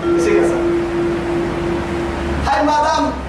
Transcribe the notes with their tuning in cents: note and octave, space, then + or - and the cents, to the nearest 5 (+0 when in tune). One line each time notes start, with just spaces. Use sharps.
F4 -35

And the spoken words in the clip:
اسم كسر هاي ما دام